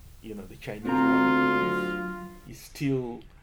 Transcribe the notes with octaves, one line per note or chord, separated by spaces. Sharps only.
D2 B3 C4 F4 A#5
F#3